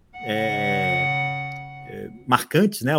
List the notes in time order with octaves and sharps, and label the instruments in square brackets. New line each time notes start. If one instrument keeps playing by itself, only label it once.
[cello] C#3 F#5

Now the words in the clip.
é, é, marcantes, né?